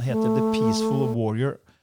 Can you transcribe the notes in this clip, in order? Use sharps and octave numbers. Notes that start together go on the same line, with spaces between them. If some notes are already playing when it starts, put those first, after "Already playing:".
A3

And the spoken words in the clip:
heter The Peaceful Warrior.